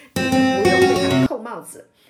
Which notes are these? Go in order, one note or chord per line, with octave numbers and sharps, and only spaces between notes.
C4
C4
F#4
C#4
C#5
C3